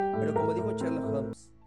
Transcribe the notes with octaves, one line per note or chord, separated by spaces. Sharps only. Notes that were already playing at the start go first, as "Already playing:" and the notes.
Already playing: G3 G4
A2
A2 A#4
A2
C4
A2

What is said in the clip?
pero como dijo Sherlock Holmes,